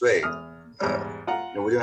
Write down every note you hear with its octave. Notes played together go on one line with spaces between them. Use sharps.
E2 D#6 F6
E2 G#2 G3
F4 F#5 A#5